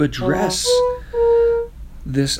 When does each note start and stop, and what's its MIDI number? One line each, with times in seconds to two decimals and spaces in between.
0.21 0.51 54
0.66 0.96 71
1.15 1.61 70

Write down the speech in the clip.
address this